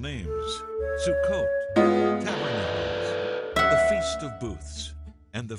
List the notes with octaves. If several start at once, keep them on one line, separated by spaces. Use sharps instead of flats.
A4
C#5
G#3 B3 F4 G#4
A4 B4 D5 D#5
E5 F#5